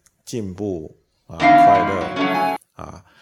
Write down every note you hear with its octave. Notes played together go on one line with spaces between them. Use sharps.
E2 B2 D4 D#4 F4 F5
G#2
F#3
F#3 A3 C#4
G#5